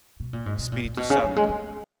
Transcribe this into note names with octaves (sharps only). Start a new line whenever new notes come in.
B2
A#2
G#2
B2
A#2
A#2
B2
C#3
F#3
G#3
C#4